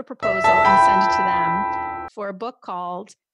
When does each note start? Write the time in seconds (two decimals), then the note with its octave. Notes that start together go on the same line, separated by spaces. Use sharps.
0.23 E5
0.44 E5 A5
0.65 G5 B5